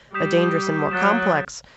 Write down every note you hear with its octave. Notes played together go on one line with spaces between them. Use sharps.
G3 D#6 G6 B6 E7
F#3 F#6 A6 E7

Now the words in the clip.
a dangerous and more complex